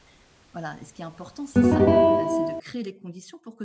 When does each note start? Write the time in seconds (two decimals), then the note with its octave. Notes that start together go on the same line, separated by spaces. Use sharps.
1.56 B3
1.64 F#4
1.72 D#4
1.79 G4
1.87 E4